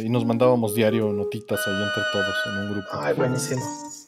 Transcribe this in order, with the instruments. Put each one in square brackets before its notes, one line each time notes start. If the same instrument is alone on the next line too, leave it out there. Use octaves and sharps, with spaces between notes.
[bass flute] C#4
D#4
G#4
G4
G#4
[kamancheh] D#5 F#6
[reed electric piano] D3 E3 B3 C4 A4 F6
D4 A#5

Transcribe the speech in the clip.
Y nos mandábamos diario notitas ahí entre todos en un grupo. Ay, buenísimo.